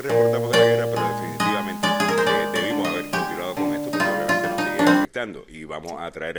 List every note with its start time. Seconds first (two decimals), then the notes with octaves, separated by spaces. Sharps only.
0.09 A#2
0.53 A#2 D5
0.96 G#3
1.40 G#3 D#5
1.83 G#3 D5
2.00 G#4
2.08 A#4
2.18 C5
2.26 G#3 D5
2.56 D5
2.70 D3
2.85 D#5
3.13 G#3 G4
3.57 D3
3.93 D#4
4.00 G3 F4
4.29 F4
4.44 G3
4.58 D#4
4.79 D4
4.87 G3 C4